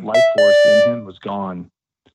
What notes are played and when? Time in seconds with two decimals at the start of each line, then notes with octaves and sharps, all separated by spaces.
0.14 E5
0.38 D5